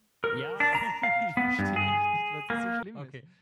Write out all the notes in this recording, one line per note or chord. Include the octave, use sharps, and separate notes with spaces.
A#4
D4
A#5
F5
B3
G2
G#4
A#3